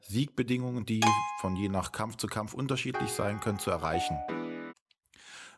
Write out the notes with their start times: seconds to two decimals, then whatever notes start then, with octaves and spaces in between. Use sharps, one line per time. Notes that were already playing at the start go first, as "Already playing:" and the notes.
1.02 G#5 C6
2.94 F#4 G#4 G5
3.93 D4 D#5 F#5
4.28 E3 G#3 B3 D4 G#4